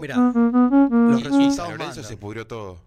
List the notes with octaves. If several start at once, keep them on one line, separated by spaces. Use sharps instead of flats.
B3
A#3
B3
C#4
A#3
C#4